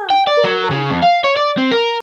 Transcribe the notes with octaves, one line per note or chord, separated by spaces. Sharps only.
G5
D5
F#3
C#3
F2
F5
C#5
D5
C4
A#4